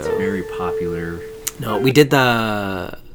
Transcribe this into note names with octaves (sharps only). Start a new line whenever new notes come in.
A#4
A4
F4
G4